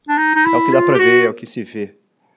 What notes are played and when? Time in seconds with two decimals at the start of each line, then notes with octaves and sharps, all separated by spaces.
0.08 D4
0.17 D#4
0.35 D#4
0.45 E4
0.72 F4
0.94 G4
0.99 F#4